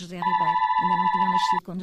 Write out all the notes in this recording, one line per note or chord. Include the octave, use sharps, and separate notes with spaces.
A5 B5